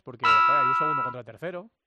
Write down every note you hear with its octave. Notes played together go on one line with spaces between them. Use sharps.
B5 E6 F6